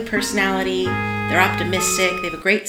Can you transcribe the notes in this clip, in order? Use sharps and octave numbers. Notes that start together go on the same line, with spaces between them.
C4 A#4
G#2 G#4 A#4
F#3 A4 A5 D#6